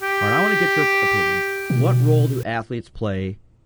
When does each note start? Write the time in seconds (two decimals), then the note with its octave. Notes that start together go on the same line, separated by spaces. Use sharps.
0.02 G4
1.70 B2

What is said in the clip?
All right, I want to get your opinion. What role do athletes play